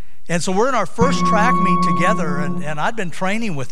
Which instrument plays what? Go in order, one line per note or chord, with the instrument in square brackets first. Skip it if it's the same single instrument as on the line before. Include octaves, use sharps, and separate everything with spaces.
[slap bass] F3 F#3 B3 [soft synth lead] C#6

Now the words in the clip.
And so we're in our first track meet together, and, and I'd been training with